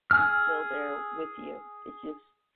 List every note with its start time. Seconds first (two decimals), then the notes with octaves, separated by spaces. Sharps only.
0.11 G#4 G#5 E6 F6